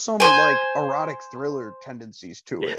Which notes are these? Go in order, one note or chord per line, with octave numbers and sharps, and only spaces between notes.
C5 G#5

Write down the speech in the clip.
some like erotic thriller tendencies to it.